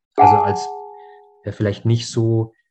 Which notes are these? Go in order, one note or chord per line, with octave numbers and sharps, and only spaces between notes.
G#4 F#5 G#5 A5